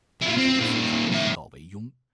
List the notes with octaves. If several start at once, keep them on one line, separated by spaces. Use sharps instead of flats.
E4 F4
C4
A#2 D#3
G#2 E5